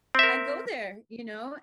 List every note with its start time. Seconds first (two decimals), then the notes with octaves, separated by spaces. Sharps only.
0.15 C4
0.19 E5
0.23 A#4